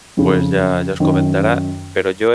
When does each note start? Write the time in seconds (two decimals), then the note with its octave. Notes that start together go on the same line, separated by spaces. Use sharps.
0.17 F2 C#3
1.00 F#2 D#3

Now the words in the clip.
pues ya, ya os comentará. Pero yo